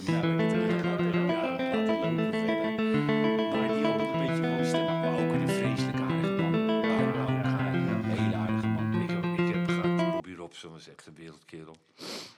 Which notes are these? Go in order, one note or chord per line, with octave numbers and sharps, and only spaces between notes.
E3
E3
A3
F3
F3
F3
F3
F3
E4
C4
C4
A3
E4
E3
A3
A3
E4
A3
A3
D3
A3
E4
E4
A3
A3
E4
E4
E3
E3
B3
E3
E4
E3
B3
E3
C3
G3
C3
C3
C3
E3
G3
E3
A3
E4
A3
C3
C3
C3
C3
C3
F3
A2
A2
A2
A2
A2
A2
A2
F3
F3
F3
F3
F3
F3
F3
E4